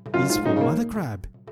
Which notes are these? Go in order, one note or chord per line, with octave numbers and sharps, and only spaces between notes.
F#2 F4
G#2 F4
G#2
F#2 D#4
C#3
A#3